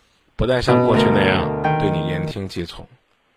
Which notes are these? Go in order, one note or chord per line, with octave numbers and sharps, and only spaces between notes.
B2
D2 A#4
D#3 G5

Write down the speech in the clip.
不再像过去那样对你言听计从。